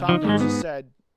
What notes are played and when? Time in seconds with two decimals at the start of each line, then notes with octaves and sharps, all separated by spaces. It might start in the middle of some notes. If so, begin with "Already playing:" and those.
0.09 F3 D#4
0.24 G#2 G#3
0.40 B3